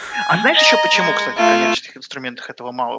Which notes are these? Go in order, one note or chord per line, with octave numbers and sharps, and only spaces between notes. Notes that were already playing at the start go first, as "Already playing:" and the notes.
G#5
D#5 A#5
G#3
A3 F4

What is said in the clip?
А знаешь еще почему, кстати, в коммерческих инструментах этого мало?